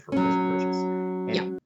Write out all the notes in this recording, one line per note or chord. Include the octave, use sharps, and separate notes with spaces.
F#3 C#4